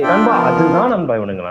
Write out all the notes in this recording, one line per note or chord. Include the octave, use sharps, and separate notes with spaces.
D4 F4 D5 E5 G5
F3 B3 F4 A#4